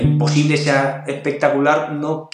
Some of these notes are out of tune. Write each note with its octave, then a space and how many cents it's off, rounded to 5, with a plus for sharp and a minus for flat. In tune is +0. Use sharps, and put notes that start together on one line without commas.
D3 +25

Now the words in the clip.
imposible sea espectacular, no